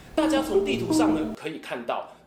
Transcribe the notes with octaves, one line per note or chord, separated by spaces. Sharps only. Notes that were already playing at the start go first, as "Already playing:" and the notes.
D#4
A3
G4
A#2
D#4
A3